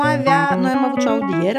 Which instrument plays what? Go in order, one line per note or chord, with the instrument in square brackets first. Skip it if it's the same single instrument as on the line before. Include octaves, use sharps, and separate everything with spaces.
[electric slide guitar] B2 [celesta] C#5
[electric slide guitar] E3 [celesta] G#5 C#6
[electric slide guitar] F#3 [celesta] C#5
[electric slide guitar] C#4 [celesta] G#5 C#6
[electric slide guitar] B3 [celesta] C#5
[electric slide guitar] C#4
[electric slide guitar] C#4 [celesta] G#5 C#6
[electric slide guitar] E4